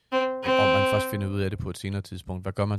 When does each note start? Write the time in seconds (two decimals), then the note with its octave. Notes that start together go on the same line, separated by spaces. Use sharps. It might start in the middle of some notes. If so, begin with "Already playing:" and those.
0.12 C4
0.43 C4